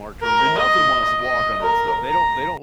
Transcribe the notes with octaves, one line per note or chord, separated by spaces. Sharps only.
A#4
D#5
D#5
A#4
A#5